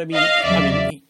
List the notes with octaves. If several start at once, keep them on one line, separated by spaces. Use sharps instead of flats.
D#5 F5
E2 C#3 F#3 D5 E5